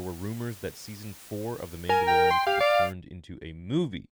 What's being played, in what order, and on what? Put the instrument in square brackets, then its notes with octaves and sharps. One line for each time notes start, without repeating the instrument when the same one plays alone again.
[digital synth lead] A#4 [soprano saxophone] G#5
[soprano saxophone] G5
[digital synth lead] C6
[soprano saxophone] G4 [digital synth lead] F5
[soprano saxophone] D5